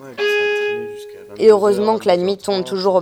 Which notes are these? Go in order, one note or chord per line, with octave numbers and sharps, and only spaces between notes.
G#4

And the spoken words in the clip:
Ouais, et puis ça a traîné jusqu'à Et heureusement que la nuit tombe toujours au